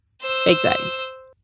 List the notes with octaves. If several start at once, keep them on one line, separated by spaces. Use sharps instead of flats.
C5 E6